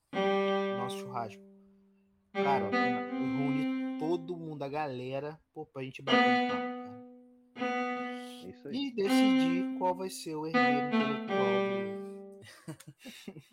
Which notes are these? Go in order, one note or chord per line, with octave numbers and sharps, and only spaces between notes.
G3
G3
B3
C4
B3
B3
C4
B3
A3
G3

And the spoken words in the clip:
nosso churrasco. Cara, Nosso rádio. reunir todo mundo, a galera, pô, pra gente bater um papo, cara. É isso aí. E decidir qual vai ser o herdeiro intelectual do.